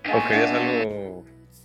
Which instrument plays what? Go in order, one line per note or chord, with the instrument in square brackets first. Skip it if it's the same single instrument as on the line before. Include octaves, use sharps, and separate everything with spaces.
[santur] G#3 C4 C#6 [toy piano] D#5 F5 G#5
[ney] D4 [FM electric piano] E5 F#5